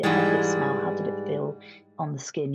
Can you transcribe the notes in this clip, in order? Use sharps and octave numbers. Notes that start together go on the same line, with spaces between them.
G#2 E3 G3 G#3